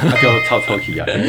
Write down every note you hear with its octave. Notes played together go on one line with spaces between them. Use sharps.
D#5 C7